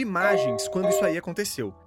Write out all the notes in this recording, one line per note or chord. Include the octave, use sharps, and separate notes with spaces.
G4 D#5 F5 F#5
G4 D#5 F5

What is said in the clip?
imagens quando isso aí aconteceu.